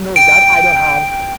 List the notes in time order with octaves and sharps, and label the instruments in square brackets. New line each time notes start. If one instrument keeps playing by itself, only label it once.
[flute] G5 [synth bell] D7